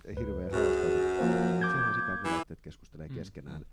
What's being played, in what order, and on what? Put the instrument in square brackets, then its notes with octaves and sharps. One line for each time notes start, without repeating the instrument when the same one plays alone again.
[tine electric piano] C#2 B4
[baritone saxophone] F#2 [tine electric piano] F#4 G#4
[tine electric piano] F3 A#3 C5
D6 G6 G#6
[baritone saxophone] E3